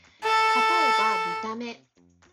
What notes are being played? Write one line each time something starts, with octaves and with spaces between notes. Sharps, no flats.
A4